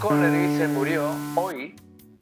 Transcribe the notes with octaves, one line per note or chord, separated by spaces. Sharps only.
D3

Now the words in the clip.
Connery se murió hoy,